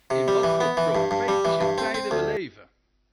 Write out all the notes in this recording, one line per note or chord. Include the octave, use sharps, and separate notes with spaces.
C3
G3
E3
B3
E3
G2
G2
G3
E3
G2
C4
C4
D2